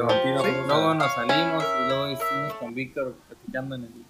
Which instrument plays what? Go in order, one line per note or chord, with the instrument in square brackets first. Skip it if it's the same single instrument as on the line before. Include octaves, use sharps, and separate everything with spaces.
[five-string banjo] F3 [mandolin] G4
[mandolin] C#5 F5
G4
C#5 F5
[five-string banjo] C#4 [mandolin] E4
[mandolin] A#4 E5
E4
A#4 E5
A3